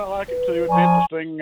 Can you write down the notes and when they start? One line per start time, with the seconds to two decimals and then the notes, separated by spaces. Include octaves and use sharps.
0.28 B4
0.69 F3 D5 G#5 A#5 C#6